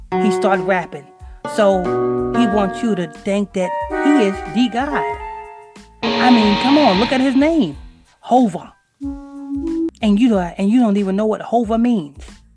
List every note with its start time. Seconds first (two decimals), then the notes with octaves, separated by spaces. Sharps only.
0.12 F#3
1.44 D4
1.85 B2
2.34 A#3
3.62 D5 A#5
3.90 D#4 F#4 G4 F#5
4.31 G5
4.91 G#4 F5 A#5
5.19 A5
6.03 A2 D#3 A#3 G#4 C#5
9.01 C#4
9.61 E4